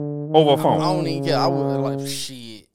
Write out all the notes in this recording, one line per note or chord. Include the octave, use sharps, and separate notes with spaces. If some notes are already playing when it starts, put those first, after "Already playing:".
Already playing: D3
D#3
D#3
C#3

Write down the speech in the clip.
over a I, phone. I don't even care. I would like shit.